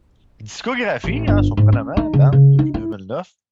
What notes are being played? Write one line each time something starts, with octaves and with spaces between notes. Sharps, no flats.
A1
G1
G#2
C#4
D#4
C#3
C#3
D#4
E4